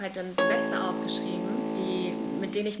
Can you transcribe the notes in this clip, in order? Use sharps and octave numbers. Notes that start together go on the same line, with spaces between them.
A1 C#5